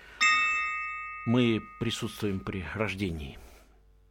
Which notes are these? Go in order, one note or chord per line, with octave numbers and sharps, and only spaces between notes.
D#6 A#6 C7 C#7 E7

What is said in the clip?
Мы присутствуем при рождении.